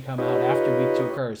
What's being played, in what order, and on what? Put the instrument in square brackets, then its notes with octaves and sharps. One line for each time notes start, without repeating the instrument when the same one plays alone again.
[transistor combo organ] D#4 F4 G4 B4 C#5 D#5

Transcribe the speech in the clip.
come out after week two occurs